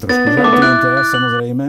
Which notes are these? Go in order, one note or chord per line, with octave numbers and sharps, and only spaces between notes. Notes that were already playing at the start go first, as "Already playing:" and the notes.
B3 A6
D4 A6
B3
A3 D6
B3
E4 F#6
F#6
F#6
F#7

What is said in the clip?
trošku žartujem teraz, samozrejme.